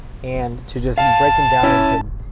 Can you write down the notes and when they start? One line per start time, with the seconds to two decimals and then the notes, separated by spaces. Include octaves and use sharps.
0.98 F5 A5
1.63 C#4 E4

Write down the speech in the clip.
and to just break them down into